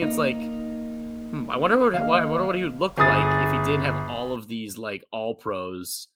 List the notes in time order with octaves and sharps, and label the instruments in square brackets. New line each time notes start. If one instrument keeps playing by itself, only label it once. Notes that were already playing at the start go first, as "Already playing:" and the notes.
[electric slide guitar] A#3 D#4
[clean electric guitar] D#2 A#3 [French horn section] D#5 [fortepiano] F5
[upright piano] G1 G#4 D#6 A6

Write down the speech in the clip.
It's like, hmm, I wonder what, what I wonder what he would look like if he didn't have all of these like all pros.